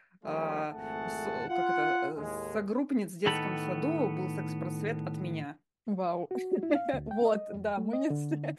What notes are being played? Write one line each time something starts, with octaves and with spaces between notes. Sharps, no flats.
F3 G3 A3 A#3 C#4 F4
G#1 F2 A3 G#4 F#5 A5
F4 F#5
D#2 A2 G#3
A2 D#3 B3 A4 B5
F#4
E4
F5
D2
G5
D#5
F2
A3
D#5
D3